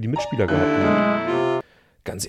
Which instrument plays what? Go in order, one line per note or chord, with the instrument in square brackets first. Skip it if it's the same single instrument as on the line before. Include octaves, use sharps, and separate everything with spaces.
[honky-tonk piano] D5 G#5 A#5
[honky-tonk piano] D#2 F#6 [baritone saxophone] D3 [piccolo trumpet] E4
[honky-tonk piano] F#2 B2 A3 [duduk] G#3
[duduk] C3 [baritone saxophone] F4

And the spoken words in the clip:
die Mitspieler gehabt. Und ganz